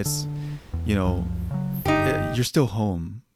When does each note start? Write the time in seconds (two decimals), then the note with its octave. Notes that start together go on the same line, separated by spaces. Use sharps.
0.06 D3
0.73 E2
1.05 C#2 F#2 F3
1.51 C#3 F#3
1.85 F#1 G2 D3 D#4 G4